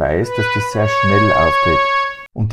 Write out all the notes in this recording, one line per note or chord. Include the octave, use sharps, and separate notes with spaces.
B4
C#5